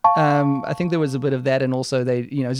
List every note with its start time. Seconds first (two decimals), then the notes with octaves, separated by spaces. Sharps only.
0.04 F5 A5 C#6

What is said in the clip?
Um, I think there was a bit of that, and also they, you know, it's